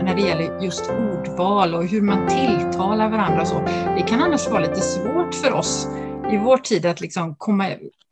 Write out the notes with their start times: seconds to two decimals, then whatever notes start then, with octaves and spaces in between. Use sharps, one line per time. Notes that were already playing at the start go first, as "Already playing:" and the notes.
Already playing: F2 F3 C4
0.09 A4
0.23 C5
0.30 D5
0.78 A4
0.89 C2 C3 G3 C5
2.08 G1 F2 F3 C4 A4
2.27 G4
2.48 F4
3.26 G1 F2 F3 A3 C4 G4
3.47 G4
3.66 F4
3.86 G4
4.06 A4
4.26 D5
4.46 F2 D3 F3 C4 C5
4.55 D5
4.63 C5
4.72 D5
4.81 C5
5.05 A4
5.65 D2 D3 G3 C4
6.24 G4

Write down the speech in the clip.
när det gäller just ordval och hur man tilltalar varandra och så. Det kan annars vara lite svårt för oss i vår tid att liksom komma,